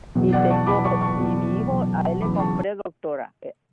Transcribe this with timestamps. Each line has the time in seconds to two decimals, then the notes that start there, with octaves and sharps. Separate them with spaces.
0.15 E2 B2 F#3
0.32 D5 F#5
0.49 A5 C#6
0.66 E2 B2 F#3 B5 D6
0.84 A5 C#6
1.01 A5 C#6
1.18 E2 B2 F#3
1.70 E2 B2 F#3
2.21 E1 E2 C#3 F#3 B5 D6
2.38 A5 C#6